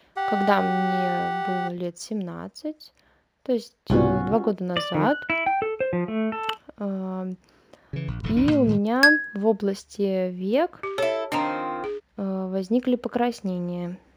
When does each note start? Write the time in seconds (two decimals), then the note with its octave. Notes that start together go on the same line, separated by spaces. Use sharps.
0.16 G4 F#5
3.90 C2 G#2 B2 C#4 F4 F#4
4.77 D5
4.95 D#3
5.06 F#6
5.30 E4
5.46 G5
5.62 A4
5.80 C5
5.93 F3
6.08 A3
6.32 A4
7.93 C#3 E3
8.08 A#1
8.23 E1 F#2 A2 D3
8.36 A#1 E2 D#3 D4
8.51 A2
8.64 A2 D#3 G3 G#3
9.03 G#6
10.83 G4
10.98 E4 A4 C#5
11.32 D#3 F3 C4 D4 A#5
11.84 G#4